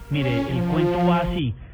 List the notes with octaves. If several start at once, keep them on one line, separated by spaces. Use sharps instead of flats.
C#4
F3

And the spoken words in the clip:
Mire, el cuento va así.